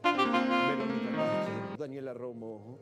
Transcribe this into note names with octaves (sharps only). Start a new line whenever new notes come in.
D4 F4
C4 G4
A#3
C4 F4
F4
C4
A#3
A3
A#3
C4
D#3 D#4
F3
G3
G3